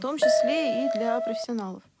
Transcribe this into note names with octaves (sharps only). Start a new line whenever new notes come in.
D#5 E5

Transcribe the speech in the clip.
том числе и для профессионалов.